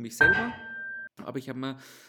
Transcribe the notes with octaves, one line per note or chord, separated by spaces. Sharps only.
G6